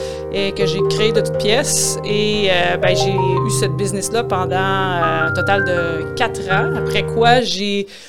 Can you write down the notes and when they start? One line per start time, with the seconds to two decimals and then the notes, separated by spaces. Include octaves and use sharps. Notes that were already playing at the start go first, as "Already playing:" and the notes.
Already playing: D#2 C5
0.11 A#3
0.36 D#4
0.60 D#3 A#4
0.79 G4
0.85 D#2
0.98 A#4
1.09 A#3
1.15 C5
1.34 D#2 C5
1.58 G3
1.83 C4
2.09 D#3
2.33 D#2
2.57 G3
2.82 C3 D#5
3.00 G5
3.07 C4
3.18 A#5
3.31 D#4
3.37 C6
3.55 G3
3.80 C3
4.05 C4
4.29 G2
4.54 C4
4.78 D#4
5.02 G3 D#6
5.21 F6
5.27 G2
5.39 F6
5.52 C4
5.58 G6
5.76 D#2 F6
6.01 A#3
6.25 G4
6.50 D#3 F6
6.75 D#2
6.99 A#3
7.24 D#3